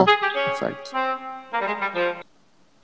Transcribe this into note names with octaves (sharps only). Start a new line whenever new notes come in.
G#4
G4
C#4
C4
A#3
G3
G#3
G3
F3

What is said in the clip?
abajo. Exacto.